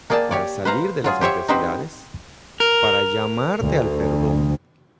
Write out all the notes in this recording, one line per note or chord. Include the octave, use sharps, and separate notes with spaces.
A#3 G#4 D5 G5 A5
G4 C#5 D5
B4 C5 F5 A#5
F#3 F4 G#4
G4 C5 C#5 E5
C4 D#4 F#4 G4 B4 C5
A#4
D2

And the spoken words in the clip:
para salir de las adversidades, para llamarte al perdón,